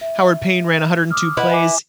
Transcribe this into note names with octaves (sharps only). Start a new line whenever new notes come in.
E5
D6 D#6 F6
E4 B4 D#5 F#5
G#5 D6